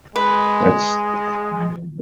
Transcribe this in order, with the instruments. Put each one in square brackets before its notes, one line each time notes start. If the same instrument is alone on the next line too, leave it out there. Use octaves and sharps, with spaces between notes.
[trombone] G#3 [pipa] B4